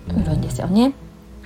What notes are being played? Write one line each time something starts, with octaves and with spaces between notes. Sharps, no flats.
F2
D#3
B2